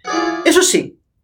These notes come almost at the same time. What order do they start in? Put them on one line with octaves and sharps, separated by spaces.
F#5 G#4 D5 E4 F4